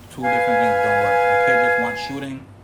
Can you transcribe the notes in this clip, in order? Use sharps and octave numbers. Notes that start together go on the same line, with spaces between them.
B4 F5 G#5